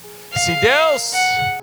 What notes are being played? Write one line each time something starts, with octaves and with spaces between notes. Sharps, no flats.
F5
F#5